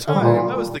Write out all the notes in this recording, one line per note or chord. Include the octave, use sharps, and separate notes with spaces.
D3
G3
A#2